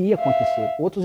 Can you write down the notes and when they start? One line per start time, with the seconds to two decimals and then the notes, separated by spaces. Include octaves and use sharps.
0.16 E5 F5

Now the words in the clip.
ia acontecer. Outros